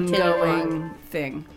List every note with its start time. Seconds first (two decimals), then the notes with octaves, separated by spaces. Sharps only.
0.10 C5
0.22 D5
0.35 C5
0.47 A4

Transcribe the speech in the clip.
ongoing thing.